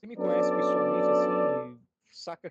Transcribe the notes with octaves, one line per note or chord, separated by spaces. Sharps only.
F#3 B3 C#4 D4 A4 D5